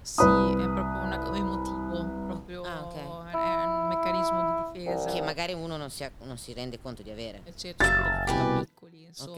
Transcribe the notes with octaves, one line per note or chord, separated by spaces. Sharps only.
C2 B4 D#6
E4
C2
F#1 E5 F5 A6
C2 B2 G4 B4 G#5